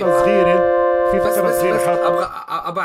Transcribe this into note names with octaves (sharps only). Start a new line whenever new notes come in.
F4 C5 D5